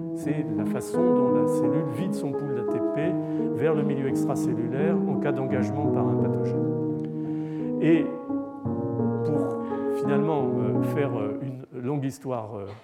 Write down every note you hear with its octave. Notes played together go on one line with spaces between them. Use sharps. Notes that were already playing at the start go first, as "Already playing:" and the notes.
Already playing: E3
D#3
G#3
B3
D#3
C#4
G#3
G#4
E4
D#3
A#3
G#3
D#3
E3
G3
E4
G#2
B2
A#3
D#3
D#3
D#3
B3
C#4
C#4
A#2
A#3
C#4
G#4
G#3
B2
C#4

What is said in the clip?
C'est la façon dont la cellule vide son pool d'ATP vers le milieu extracellulaire en cas d'engagement par un pathogène. Et pour finalement faire une longue histoire